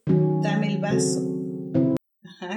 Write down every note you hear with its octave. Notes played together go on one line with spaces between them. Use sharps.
D#3 F#3 C#4
C#3 F#3 C4 F#4 A4
C#3 E3 C4 E4